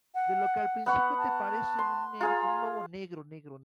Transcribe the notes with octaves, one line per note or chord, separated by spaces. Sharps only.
F#5
B3 F#5 C#6
A5
C6
F4 G#4 F5 A#5